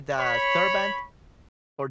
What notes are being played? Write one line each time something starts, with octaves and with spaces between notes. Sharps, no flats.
C#5 B5